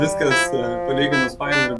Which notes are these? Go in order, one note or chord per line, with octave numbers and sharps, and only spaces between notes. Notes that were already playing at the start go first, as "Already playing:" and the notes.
Already playing: G3
F3 E4
E4
F3
G3 D4